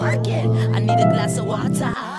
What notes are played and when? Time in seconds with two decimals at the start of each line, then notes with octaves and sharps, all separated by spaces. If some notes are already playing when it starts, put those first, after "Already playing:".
Already playing: A#2 F3 A3 D#5
0.42 A#2 F3 A3
0.89 F5
1.00 C3 E3 G3 E5
1.59 C3 E3 G3